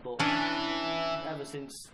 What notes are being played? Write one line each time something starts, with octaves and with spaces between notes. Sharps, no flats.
E3 C#4 D4